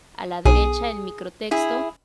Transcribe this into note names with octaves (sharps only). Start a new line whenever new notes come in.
B1 G#4
E4 G#4